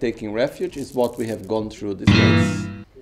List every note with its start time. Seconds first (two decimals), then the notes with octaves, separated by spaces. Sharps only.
2.07 G2
2.11 A#2
2.14 E3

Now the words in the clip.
taking refuge is what we have gone through these days.